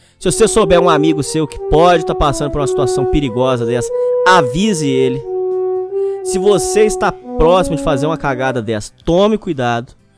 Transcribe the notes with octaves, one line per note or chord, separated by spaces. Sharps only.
F#4
G4
A#4
G4
F#4
E4
F#4
B4
A#4
B4
A#4
F#4
G4
F#4
B3
C#4
D4